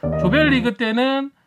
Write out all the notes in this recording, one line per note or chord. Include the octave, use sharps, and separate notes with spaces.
D#2 D5
D#5
D#2 D5
F3